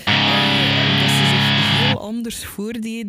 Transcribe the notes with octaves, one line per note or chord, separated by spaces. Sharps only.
G#2 C#3